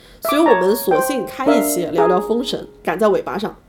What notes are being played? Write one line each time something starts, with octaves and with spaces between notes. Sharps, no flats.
E5 D6
C#5 A5 A#5
C5 G5
D4 A#4 E5 F5
G#4 A#5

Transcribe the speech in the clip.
所以我们索性开一期聊聊封神，赶在尾巴上。